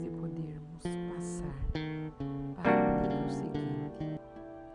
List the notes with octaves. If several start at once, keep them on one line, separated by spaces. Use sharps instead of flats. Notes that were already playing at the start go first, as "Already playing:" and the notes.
Already playing: E3
F3
D#3
C#3
C3 G3 A#3 D4 F#4
C3
C#3
D3
D#3